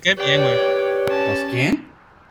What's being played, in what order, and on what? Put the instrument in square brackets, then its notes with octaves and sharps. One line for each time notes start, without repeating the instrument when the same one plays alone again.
[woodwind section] G4 B4 C#5 [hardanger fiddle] D5 G5
[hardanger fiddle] C#4 A5